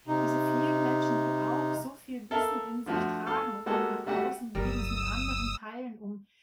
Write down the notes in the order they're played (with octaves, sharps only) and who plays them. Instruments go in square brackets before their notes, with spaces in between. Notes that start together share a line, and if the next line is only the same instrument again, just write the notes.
[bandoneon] C3 D#4
[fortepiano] A4 A#4 E5 F5
D3 F3 A3 F#4
A4 F5
G#3 A#3 F#4 G4 A4
G3 A3 F#4 G4 F#5
[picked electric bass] G1 C#2 F#3 [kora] G3 A#4 [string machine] D#6 E6